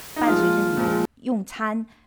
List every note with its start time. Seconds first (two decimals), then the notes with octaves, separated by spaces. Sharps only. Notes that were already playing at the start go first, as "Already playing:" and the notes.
0.16 D#4
0.26 A#2 F3 G#3 F4
0.77 A#2 F3 G#3